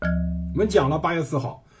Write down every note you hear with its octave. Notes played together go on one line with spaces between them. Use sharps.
D2 F3 G#6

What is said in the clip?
我们讲了八月四号，